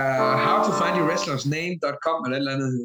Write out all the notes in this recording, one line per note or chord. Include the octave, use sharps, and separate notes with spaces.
A3 D4 F4 A4
G4
G3 D4 F4 A4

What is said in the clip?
how to find your wrestlers name.com eller et eller andet.